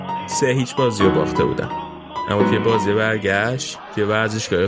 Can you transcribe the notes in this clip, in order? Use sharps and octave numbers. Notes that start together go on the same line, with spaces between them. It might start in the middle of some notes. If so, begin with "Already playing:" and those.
Already playing: F#2 C#3
A#5
A#5
B5
D#2 D#3 F#3 C#6
B5
A#5
B5
G#2 F#3 B3 A#5
B5
A#5